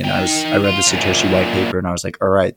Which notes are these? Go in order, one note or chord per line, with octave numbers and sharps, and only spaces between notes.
D#3 G5
F4
F#2 A#2